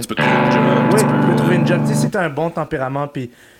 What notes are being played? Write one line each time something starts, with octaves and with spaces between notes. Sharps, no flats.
D2 B2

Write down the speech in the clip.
Tu peux trouver une job, Oui, tu peux. tu peux trouver une job. Tu sais, si t'as un bon tempérament, puis